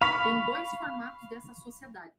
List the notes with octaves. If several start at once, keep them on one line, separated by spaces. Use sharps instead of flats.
F5 B5 C#6 B6